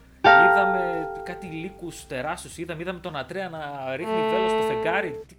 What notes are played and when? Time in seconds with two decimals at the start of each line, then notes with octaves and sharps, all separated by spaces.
0.24 G4 A4 F5 A#5
4.04 A3